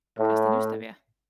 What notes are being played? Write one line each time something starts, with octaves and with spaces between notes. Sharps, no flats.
A2